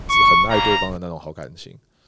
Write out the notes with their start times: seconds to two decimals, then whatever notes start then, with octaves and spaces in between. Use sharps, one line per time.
0.10 C#6
0.48 G3 A#3 C#4 F#4 A#5